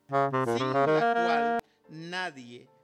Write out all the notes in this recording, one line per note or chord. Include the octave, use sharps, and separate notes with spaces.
C#3
C3
A#2
C3
C#3
D#3
A#3
A#3